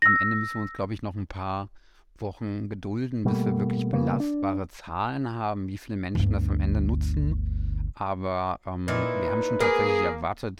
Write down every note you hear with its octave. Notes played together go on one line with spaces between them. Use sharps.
E6 A#6
B2 G3 A3 A#3
C#3 G3 A#3 B3
D4
G1 D2
A#2 D#4 E4 B4
A#3 G#4 A#4